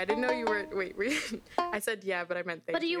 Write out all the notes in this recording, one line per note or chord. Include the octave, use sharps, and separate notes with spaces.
D4
D#4
D#4
F4